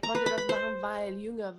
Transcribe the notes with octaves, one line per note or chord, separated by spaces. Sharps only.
A#5
B4
B5
B5
C5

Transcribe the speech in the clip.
konnte das machen, weil jünger,